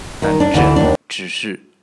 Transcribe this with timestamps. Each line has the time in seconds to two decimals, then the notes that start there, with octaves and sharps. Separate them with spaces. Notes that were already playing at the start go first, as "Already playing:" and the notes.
0.22 D#3
0.40 D4
0.54 D2 D3 E3
0.76 D#2 D4